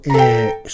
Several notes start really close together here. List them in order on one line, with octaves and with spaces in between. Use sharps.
A#5 A4 G5